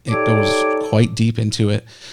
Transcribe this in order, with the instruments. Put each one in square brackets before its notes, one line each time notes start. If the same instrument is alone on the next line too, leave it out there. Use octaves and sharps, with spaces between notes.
[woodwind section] D#4 G4 A4 C#5 D5 D6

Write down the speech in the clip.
It goes quite deep into it.